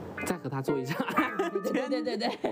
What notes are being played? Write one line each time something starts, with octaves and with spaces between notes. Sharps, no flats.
D4 G#4
A#4 F5
A3 E4 A4 D6 D#6 A6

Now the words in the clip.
再和他做一场爱？对对对对对对，